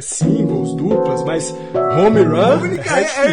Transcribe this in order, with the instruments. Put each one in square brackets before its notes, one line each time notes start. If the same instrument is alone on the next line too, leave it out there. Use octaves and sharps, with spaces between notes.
[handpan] D#3 E3 A#3 C#4
F#4
F#4 A4 B4 C5
B2 F#4 C#5 D5 E5
A#2 E3 F3 G#4
F#3